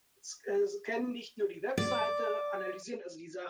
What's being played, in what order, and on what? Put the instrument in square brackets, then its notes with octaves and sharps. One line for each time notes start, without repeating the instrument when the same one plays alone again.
[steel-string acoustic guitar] D5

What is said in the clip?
scannen nicht nur die Webseite, analysieren also die,